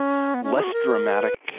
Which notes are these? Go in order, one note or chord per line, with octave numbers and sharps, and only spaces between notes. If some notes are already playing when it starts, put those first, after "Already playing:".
Already playing: C#4
B3
C#4
D#4
G#4
F#4
A#4
B4